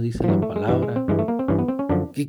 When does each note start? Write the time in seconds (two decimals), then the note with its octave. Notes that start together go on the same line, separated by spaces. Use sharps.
0.24 F3
0.28 G2 E3 F#3
0.42 A3
0.56 G#3
0.68 G2 E3 G3
0.83 G#3
0.96 C4
1.08 G2 E3 G#3
1.19 A3
1.28 A#3
1.39 C4
1.48 G2 E3 C#4
1.59 B3
1.68 C4
1.79 C#4
1.89 F#2 D3 F3 D4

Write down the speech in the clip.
dice la palabra. ¿Qué